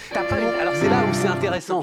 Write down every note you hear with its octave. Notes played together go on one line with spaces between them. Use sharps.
F4 D5
G2 C3